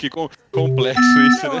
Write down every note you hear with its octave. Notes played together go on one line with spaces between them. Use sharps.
C3
B3 E6 A6